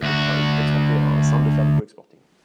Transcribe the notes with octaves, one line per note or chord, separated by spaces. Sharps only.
D2 F#4